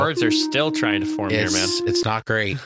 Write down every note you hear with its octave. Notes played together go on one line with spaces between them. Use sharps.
F4
D#4
D#4
D4
D#4
F4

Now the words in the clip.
words are still trying to form it's here, man. it's not great.